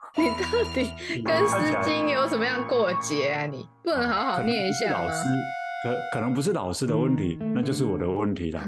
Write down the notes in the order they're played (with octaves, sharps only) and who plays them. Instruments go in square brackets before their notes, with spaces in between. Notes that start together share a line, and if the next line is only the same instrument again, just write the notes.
[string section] E2 F6 [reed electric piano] E5 B5
[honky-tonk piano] A1 A#2 [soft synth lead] C#6
[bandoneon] F5 F#5
[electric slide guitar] D#3
A3
D3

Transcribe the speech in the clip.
你到底跟《诗经》有什么样过节啊？你不能好好念一下吗？老师可可能不是老师的问题，那就是我的问题了。